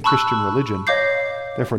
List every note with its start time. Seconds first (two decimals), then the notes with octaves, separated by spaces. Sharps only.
0.04 A5 B5 C#6 E6 F#6
0.87 C#5 D#5 F5 D6 G6 C7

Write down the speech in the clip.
Christian religion. Therefore,